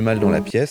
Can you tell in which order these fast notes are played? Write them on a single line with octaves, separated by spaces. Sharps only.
D#4 F#4 E4 G#4 G3